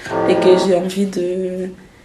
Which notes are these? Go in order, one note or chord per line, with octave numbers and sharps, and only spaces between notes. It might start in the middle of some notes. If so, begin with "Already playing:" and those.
F2 A2 C3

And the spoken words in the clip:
et que j'ai envie de,